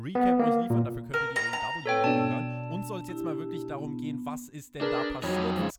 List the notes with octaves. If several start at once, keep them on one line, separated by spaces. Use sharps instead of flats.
B3
A#3
A#2
A#4
A#5
A#5
C4 A4 B4 C#5 G5
B2 D4 A5 E6
E4 G4
B3
D4 G#4 A#4 B4
F2 F#3 D#4 C#5
F3 G#3 C#4